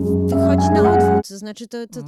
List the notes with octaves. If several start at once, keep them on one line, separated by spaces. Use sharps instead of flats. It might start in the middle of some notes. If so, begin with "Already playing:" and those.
Already playing: F#2 G#3
F#2 E5
G#5
G#3
F#5